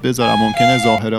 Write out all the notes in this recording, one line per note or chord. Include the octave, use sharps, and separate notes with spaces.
G#5
F5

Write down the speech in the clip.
بذاره ممکنه ظاهر